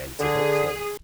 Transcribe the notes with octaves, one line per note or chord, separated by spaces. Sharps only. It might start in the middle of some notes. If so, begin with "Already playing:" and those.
D3 G#4